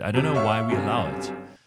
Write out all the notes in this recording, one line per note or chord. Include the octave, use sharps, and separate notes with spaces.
F2 C3
C#5 E5 F5 C#6
G1 F#2 C3